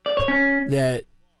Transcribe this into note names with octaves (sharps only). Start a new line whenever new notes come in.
D5
C#5
C#4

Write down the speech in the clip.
that